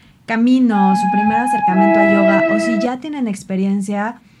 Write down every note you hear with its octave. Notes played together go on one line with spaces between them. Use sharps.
G#5
E4 E5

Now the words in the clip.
camino, su primer acercamiento a yoga o si ya tienen experiencia,